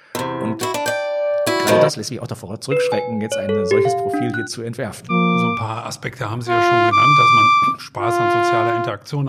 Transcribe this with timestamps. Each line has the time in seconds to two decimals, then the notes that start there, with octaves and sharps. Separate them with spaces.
0.15 E2 C3
0.61 E4 F#4
0.74 D4
0.86 D5 G5
1.46 E4 F#4
1.67 B2 D3 D#3 F3 G3 G#3
2.72 B4
2.92 G#5
3.32 C#5
3.49 A4
3.71 G4
3.85 F5
4.14 D4
4.34 F#6
5.10 F3 A#3 D6
6.49 F4
6.92 D6
7.99 F4